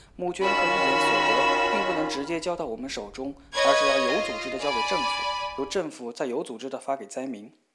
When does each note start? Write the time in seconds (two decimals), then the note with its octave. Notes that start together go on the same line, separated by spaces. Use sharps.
0.41 D#3 C#4 F4 F#4 B5 E6
3.54 B4 C#5 D#5 G#6
4.06 F4 D#5
4.61 D5 G#5 B5